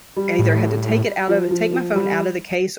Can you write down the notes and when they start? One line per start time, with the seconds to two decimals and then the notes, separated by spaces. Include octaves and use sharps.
0.16 G3
0.39 A2
1.28 F3
1.51 F3
1.73 F3
1.96 G3